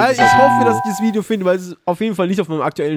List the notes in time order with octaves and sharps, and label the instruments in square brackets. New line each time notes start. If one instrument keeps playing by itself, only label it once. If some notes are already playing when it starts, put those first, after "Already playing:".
[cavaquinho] F#5 G5 B5